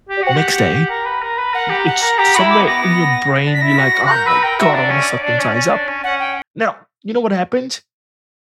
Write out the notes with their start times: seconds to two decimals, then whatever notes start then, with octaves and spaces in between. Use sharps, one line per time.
0.09 G4
0.22 F#4 F#5
0.36 G4
0.90 A#4
1.06 B4
1.22 A#4
1.39 B4
1.53 A#4 F#5
1.69 G4
1.86 F#5
2.02 A#4
2.18 G4 A#5
2.34 F#4 B5
2.39 E4
2.50 D6
2.61 B3
2.67 A#6
2.82 B3
3.46 D4
3.54 B6
3.57 D4
3.61 E4 A#6
3.68 B6
3.78 F#4 A#6
3.94 F#4
4.06 F#6
4.11 A#4 G6
4.26 B4 E6
4.43 A#4 G5
4.59 F#4 E5
4.75 D4 D5
4.91 C#4
5.23 D4
5.39 C#4
5.54 C#4
5.72 D4
5.88 C#4
6.04 C#4 F#5
6.20 G5